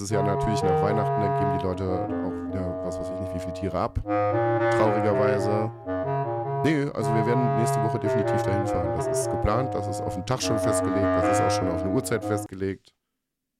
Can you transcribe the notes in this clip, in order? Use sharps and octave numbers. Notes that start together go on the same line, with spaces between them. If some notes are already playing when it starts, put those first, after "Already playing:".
C#3
C#3
D#3
C#3
F#2
G#2
F2
F2
F#2
G#2
A#2
A#2
G#2
C3
A#2
F#2
C#3
A#2
C#3
C#3
C#3
C3
A#2
A#2
G#2
A#2
C#3
C3
A#2
G#2
F#2
F#2
F#2
F#2
G#2
F#2
F#2
G#2